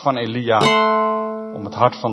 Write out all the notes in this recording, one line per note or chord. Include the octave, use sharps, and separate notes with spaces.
A3 F#5 C6